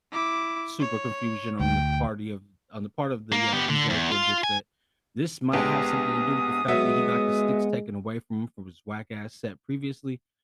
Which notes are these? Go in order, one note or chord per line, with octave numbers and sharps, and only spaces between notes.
E4 D6
C#5
D2 G5
A#3
B3 G4
D3
E2
F4
G#5
A#1 G#3 B3 G4 D#6
F#3 G#3 B3 E5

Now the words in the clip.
super confusion on the party of on the part of the uh, DJ for Dipset. This might have something to do with the fact that he got the sticks taken away from him from his whack ass set previously.